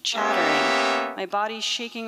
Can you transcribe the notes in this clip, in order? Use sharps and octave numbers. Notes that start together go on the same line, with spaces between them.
A#3 B3 C#4 G4 E5